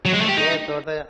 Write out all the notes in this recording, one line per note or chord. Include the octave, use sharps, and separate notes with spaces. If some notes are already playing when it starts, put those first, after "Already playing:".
F#3
G#3
A3
G4
D#4